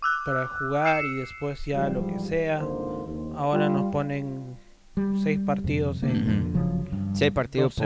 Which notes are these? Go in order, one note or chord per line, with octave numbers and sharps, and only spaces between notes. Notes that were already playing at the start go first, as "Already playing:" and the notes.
D6 E6 F#6
E6 C7 C#7 E7
G#2 E3 F3 G3
G#1 C#2 D3 A#3 D#4 C5
D#2
G3 F4
G3
F2 C3
D3 A#3
F2 D3
F#1 C#3 F3 F#3
G2